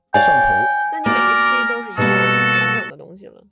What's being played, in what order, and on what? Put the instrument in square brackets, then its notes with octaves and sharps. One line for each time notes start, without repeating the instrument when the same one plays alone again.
[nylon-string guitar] C#5 D5 F5 [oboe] G5 [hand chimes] G#5
[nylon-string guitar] A#3 F#4 [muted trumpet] A#4 [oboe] D5
[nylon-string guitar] B2 G3 A#3 [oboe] F#4 [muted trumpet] A4